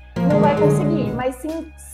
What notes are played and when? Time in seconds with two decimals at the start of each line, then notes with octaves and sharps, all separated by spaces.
0.16 F3 A#3
0.29 D3 G#3
0.39 D#3 F#3
0.57 G#3
0.63 D3
1.02 B2